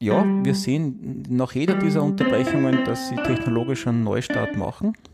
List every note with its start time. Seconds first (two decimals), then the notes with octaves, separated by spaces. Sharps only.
0.11 G3
1.68 G3
2.21 C4
2.47 E4
2.73 C4
3.17 D4
3.25 E4
4.30 D4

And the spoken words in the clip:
Ja, wir sehen nach jeder dieser Unterbrechungen, dass sie technologisch einen Neustart machen